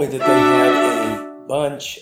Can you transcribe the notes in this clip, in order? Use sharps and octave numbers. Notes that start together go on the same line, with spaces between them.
D4 F#4 E5